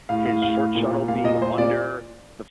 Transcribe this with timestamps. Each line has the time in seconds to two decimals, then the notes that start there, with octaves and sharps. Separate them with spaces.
0.09 A2 F5
0.26 A2 F5
0.42 A2 F5
0.58 A2
0.75 A#2
0.92 A#2
1.08 A#2 F5
1.24 A#2 D#5
1.41 A#2 C5
1.58 A#2 D5